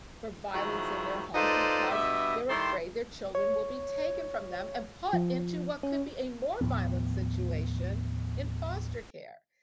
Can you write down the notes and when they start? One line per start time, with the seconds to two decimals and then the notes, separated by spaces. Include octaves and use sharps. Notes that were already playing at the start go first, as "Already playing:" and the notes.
0.54 D#3 F3 F#3 G#3 E4
1.35 D#4 F4 A4 B4 C5 D5
1.90 G2 B2 D#5 E5
2.49 D#3 G3 E4 A4 C6
3.35 C#5
5.13 F3
5.83 C#4
6.61 D#2 A2 F3 B3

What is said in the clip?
for violence in their homes because they're afraid their children will be taken from them and put into what could be a more violent situation in foster care.